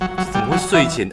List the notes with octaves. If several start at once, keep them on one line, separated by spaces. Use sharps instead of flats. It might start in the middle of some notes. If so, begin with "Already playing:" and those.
F#3
F#3
G3
F#3
E3